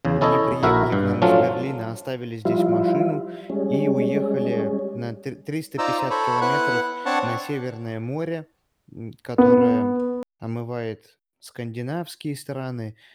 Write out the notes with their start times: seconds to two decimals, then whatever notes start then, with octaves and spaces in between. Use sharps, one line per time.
0.05 E2 C#3
0.21 C#4 E4 A4 C#5 D#5
0.63 A#1 E4 F#4 A#4 E5
0.92 G2
1.22 F3 F#3 A3 C#4 D4 F4
2.45 F3 G3 E4 F4
3.50 G3 G#3 C#4
5.78 D#4 F4 C5 D5 A#5 E6
6.10 A4 C5 C#5 B5
6.41 B3 E4 B4 F#5 F#6
7.06 C4 D4 C#5 F#5 A5
9.38 B3